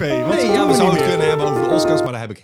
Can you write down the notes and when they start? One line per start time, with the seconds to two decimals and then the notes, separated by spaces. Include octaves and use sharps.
0.10 D#4
0.29 F4
0.49 G4
0.69 G4
0.98 A4
1.19 A#4
1.27 A4
1.42 G4
1.56 F4
1.71 D#4
1.85 F4